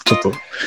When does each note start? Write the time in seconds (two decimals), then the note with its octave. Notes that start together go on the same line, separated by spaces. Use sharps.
0.06 F4 A#4 D#5 C6
0.33 C6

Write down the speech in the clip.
ちょっと、